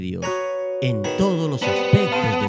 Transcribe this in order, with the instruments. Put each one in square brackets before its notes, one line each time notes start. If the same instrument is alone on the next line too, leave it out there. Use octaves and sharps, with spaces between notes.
[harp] F#4 B4 C#5 [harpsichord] G#5 A#5 D#6
[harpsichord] D#3 B3 G#4
[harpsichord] G3 C4 D4 [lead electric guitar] B3
[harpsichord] C#3 F5 [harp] A5 B5 C6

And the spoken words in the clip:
Dios en todos los aspectos de